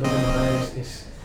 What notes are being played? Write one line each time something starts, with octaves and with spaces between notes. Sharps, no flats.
A#1 C4 D#5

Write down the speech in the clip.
lo que mola es, es...